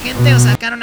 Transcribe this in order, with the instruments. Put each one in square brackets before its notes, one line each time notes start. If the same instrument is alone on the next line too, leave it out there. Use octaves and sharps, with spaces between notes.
[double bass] B2